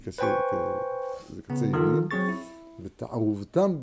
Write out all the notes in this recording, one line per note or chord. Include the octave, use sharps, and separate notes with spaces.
B4 C5 G5 G#5 C#6
C#3 B3
D#3 F4 A4
F#3 C4 G#4 C#6 A6
E4